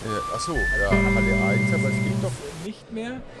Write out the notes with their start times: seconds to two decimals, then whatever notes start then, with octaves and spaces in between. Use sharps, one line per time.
0.08 D6
0.55 F#1 A6
0.91 F#1 A2 G3 C7
1.50 B2